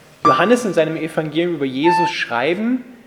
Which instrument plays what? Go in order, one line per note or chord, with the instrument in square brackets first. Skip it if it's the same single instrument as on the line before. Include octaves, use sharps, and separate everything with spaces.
[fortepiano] D6
[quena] A5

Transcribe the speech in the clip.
Johannes in seinem Evangelium über Jesus schreiben,